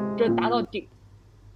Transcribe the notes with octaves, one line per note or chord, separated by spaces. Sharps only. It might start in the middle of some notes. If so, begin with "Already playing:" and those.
Already playing: C3 G#3
A#2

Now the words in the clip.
这达到顶，